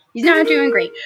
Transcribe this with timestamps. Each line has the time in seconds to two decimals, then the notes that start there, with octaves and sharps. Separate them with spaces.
0.24 F4
0.34 G#4
0.44 A#4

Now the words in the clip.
He's not doing great.